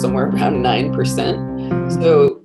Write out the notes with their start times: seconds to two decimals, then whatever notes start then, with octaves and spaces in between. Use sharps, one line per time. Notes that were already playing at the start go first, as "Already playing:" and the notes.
Already playing: C3 G3
0.08 C2
0.31 C3
0.55 C3
0.78 C2
1.01 C3
1.25 C3
1.48 C2
1.71 C3 F3
1.95 C3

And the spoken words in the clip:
somewhere around 9%. Mm-hmm. So